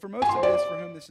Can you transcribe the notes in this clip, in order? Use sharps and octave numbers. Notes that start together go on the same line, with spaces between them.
G#5
C6
C5
D5